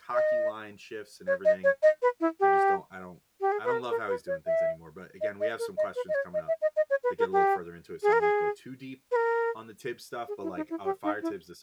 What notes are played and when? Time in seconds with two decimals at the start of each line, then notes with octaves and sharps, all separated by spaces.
0.14 D#5
1.27 C#5
1.45 D#5
1.64 C#5
1.83 D#5
2.02 B4
2.21 E4
2.40 G4
3.41 G4
3.52 G#4
3.64 B4
3.71 A#4
3.90 A#4
4.08 B4
4.28 C#5
4.46 E5
5.21 D#5
5.41 D#5
5.59 A#4
5.77 D#5
5.96 B4
6.09 D#5
6.15 C#5
6.34 D#5
6.48 E5
6.62 D#5
6.76 D#5
6.90 C#5
7.04 B4
7.19 A#4
7.33 G4
8.03 G#4
8.13 A#4
8.21 G#4
9.11 B4
9.16 A#4
10.28 G#4
10.43 E4
10.56 D#4
10.70 E4
10.84 G4
11.04 D#4
11.22 E4